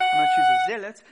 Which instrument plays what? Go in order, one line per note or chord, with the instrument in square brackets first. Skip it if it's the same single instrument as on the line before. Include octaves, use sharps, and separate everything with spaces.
[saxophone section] F#5